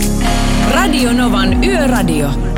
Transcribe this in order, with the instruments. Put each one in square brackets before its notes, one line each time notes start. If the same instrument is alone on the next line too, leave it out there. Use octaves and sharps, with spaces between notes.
[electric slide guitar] B3 C#4 F5